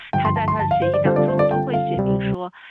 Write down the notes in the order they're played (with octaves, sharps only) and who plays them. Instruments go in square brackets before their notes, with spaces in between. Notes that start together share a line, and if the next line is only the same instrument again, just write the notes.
[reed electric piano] G2 D3 F3 [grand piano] G5
[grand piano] C6
A5
C6
A5
F5
C5
D5
[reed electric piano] D3 G3 C4 F4 A4 [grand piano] C5
[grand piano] D5
C5
D5
G5
F5
[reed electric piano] D2 C3 G3 C4